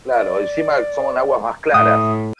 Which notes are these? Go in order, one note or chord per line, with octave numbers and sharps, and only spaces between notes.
D5
A2 E5 D#6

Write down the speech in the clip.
claro, encima somos aguas más claras,